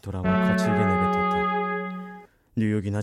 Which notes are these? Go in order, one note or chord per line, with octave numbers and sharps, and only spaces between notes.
F#3 A3
G#4